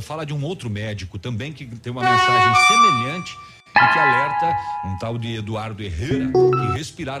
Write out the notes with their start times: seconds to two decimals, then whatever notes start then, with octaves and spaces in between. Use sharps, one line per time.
2.01 F#4
2.53 D6
3.76 G#5 A5 B5 C6 F6
6.11 C3
6.35 F#4
6.53 E6